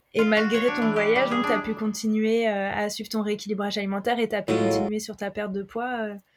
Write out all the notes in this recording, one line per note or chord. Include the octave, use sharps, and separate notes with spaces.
F4
F#4
C#5
D4
E3
G4
G3
G#4
D4
A2 F#3 G#3 F4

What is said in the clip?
Et malgré ton voyage, donc, tu as pu continuer à suivre ton rééquilibrage alimentaire et tu as pu continuer sur ta perte de poids